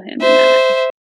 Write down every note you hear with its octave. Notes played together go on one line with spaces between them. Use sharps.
C5 E5